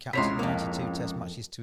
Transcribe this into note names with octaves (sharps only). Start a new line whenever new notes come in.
C#2 C3 E4 C#5 A#5 C6 B6
F2 A#3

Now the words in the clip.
captain, 92 test matches to